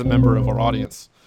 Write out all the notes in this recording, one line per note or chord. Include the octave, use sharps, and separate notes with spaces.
B1 B2 C4
B4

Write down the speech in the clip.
a member of our audience.